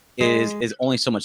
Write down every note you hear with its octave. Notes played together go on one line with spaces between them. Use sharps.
G#3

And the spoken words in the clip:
is is only so much.